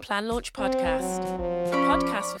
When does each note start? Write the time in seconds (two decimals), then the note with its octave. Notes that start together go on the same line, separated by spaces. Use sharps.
0.58 C4
0.99 F#3
1.39 F3
1.72 C#4 D5 B5